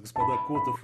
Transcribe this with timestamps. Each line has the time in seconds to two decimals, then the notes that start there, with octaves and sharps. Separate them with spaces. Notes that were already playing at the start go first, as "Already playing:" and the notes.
0.16 A5
0.20 B5
0.55 B5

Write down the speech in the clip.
господа Котов